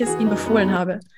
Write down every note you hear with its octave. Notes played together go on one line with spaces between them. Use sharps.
G#4
E3 F#4
F#2 D#4
G#3 B3
D#4